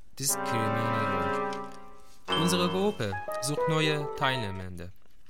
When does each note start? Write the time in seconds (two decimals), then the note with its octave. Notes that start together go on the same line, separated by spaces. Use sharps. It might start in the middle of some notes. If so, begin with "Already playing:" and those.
0.30 C#3 G3 C4
2.28 F#2 C3 E3 E7 G7
3.12 G#5
3.28 D#5
3.57 B4
3.84 G4
4.00 A4
4.21 A#5
4.34 E5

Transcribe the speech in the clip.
Diskriminierung. Unsere Gruppe sucht neue Teilnehmende.